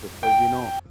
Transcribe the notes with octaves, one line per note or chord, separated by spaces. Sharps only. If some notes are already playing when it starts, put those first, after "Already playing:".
G5